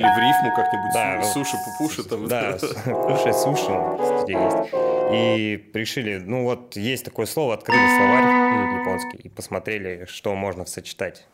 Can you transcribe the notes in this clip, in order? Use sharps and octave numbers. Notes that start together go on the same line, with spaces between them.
F#5 A#5 G#6
C3 D#3 E4 F#4 G#4 C5
F#2 E3 G3 D4 F#4
D3 B3 C#4 G#4 B4
D#3 F3 F#3 A3 C#4 E4
A#1 D#3 F3 F#4 C5
B3 A#5 A6 C#7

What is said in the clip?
Или в рифму как-нибудь Да, суши пупуши там. Да, кушай суши, кстати, есть. И решили, ну вот есть такое слово, открыли словарь японский и посмотрели, что можно сочетать.